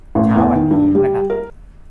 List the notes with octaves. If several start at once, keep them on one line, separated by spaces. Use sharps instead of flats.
A1
E2
D#3
G2
G3
A#4